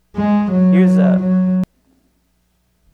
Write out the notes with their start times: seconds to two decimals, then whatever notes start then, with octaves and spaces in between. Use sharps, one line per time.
0.16 G#3
0.52 F#3
1.20 F#3